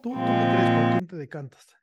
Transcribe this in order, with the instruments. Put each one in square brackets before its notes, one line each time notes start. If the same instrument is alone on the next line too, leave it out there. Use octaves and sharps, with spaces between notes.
[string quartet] A#2 F3 G#3 C4